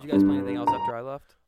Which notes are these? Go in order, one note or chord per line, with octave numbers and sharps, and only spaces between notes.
G2
A#5